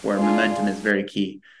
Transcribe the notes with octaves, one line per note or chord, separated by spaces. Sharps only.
D4 F4 G#4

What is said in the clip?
where momentum is very key.